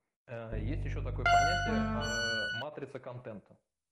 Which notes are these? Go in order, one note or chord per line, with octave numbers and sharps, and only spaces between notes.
G1
F5 F#6
A3
F#6